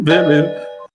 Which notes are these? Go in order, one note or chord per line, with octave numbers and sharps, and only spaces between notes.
B4 D5 D#5 G#5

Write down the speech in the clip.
Beleza.